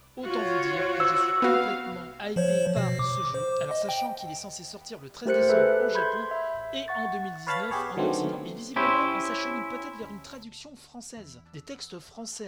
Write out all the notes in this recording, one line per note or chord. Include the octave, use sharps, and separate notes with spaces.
F4 F#4 C#5
C5 E6
B3 F#4 F5
F3 C5 C#5
B2
D6
C5
D#5
G5
A3 G4 A#4 C5 F#6 C#7
G#4 A4 B4 E5
B5 C6 G6 G#6
E5
F#5 C#6 A6
B4 C#5 F5 A5 B5 A6
B3 G4 G#4 C#5
D3 D#3 F#3 A3 B3 C4
C#4 E4 G4 C5